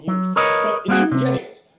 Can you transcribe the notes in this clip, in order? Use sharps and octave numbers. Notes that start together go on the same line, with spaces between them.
F#3
A#4 B4 C#5 D#5
G3 A#3 C4 F#4 G#4
C3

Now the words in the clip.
huge, but it's huge anyways.